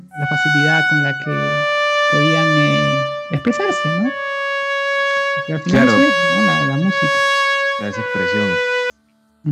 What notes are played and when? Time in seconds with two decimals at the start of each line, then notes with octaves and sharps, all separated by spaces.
0.14 F#5
1.26 D5
3.49 D5
4.04 C#5
5.72 C#5
6.82 C#5
7.94 B4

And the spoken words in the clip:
la facilidad con la que podían eh, expresarse, ¿no? Porque al final eso es, ¿no? La, música. Esa expresión.